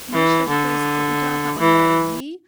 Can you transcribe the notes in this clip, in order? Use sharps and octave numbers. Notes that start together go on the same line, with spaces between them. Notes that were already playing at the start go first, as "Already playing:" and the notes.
E3
D3
E3